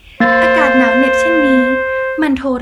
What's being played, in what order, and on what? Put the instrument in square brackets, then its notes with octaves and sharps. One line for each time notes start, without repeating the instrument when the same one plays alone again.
[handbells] A#3 A6 [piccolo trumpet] C5